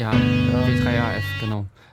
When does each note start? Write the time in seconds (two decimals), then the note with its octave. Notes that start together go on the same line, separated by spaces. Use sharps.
0.13 D2 G2 B2 D3 B3 C#4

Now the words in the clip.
Ja, ja, W3AF, genau